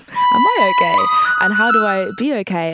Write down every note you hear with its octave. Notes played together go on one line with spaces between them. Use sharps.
B5
D#6
F#6
F#6
E6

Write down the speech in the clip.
am I okay? And how do I be okay?